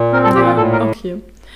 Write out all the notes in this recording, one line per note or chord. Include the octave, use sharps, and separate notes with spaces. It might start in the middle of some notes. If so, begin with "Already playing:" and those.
Already playing: A#2
C4 A#4
A4
A#2 G4
F4
A2 A4
A#4